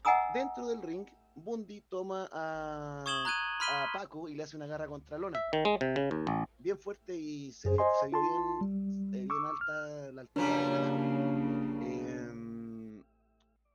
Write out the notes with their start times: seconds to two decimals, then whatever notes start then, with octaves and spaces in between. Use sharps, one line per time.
0.05 D#5 F#5 G#5 A#5 D#6 E6
3.06 C#6 D#6 G#6 E7 F#7 G7
3.25 A#5 F#6 G#6 D#7
3.60 B5 C6 F6 B6 D#7 G7
5.35 E5
5.53 D#3
5.65 G#3
5.81 C3
5.96 C#3
6.11 D#2
6.27 A1
7.65 F#2 G#4 C5
7.78 C5 D#5 G#5 C6
8.12 F4 A5 C6
8.61 G3
9.30 C#6 D6 E6
9.61 F6
10.36 F#2 C#3 F3 G3 A#3 D4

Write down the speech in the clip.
dentro del ring, Bundy toma a, a Paco y le hace una garra contra Lona. Bien fuerte y se, se vio bien, eh, bien alta la altura de la garra. Em,